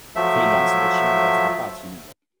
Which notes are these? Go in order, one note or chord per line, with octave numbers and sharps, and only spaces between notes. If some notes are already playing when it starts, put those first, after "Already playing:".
F3 F#3 A3 E5